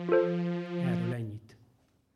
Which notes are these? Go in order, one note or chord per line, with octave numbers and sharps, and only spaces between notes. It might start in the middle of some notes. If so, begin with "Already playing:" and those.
Already playing: F3
F4 A4 C5